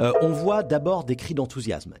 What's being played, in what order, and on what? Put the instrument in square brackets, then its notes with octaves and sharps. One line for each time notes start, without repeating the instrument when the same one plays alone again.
[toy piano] A4 B4 E5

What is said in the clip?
Euh, on voit d'abord des cris d'enthousiasme.